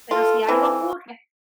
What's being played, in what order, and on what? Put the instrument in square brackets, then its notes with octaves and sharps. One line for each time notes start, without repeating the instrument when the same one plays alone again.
[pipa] F4 [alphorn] A4
[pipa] E3 [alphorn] C4